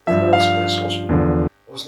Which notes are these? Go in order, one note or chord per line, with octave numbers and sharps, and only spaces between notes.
G2 F3 E5
F5
E2 D3 F3